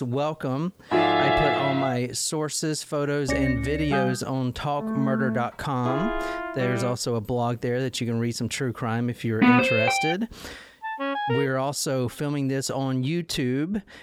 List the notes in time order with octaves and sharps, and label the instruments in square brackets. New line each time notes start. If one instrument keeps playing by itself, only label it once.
[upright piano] G#2 F3 [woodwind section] F#4 A4 D5 [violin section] E5 F5 [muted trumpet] G#5
[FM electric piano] C#2 C#4 D5 A#6 C#7
G3 F5 G#5 D#6 G6
[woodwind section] A3
[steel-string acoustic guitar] E4 [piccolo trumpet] F4 [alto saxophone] G#4
[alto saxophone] G3
[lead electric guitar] B3
C5
G5
[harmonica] A5
C#4
G#5
A#4